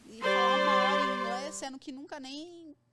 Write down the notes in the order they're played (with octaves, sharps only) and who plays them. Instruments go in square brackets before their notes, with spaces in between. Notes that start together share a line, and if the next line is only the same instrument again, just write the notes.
[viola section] G3 C5 D5 C6